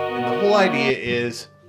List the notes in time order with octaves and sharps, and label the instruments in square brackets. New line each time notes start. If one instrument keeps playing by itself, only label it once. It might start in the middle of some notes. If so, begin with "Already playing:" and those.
Already playing: [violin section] F#4 A#4 D#5
[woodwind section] B3
A#3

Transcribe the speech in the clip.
And the whole idea is